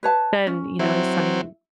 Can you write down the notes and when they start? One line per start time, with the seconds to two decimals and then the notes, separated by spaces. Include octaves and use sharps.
0.03 B4 C#5 A5
0.47 C#4
0.79 F#3 C4 E4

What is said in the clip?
then, you know, it's not even